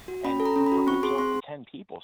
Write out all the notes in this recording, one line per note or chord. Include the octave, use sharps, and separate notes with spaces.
F#4
C#4 B5
A4
A#5
C#4
B5
F#4
C4 C#6
G#4 C6
C4 C6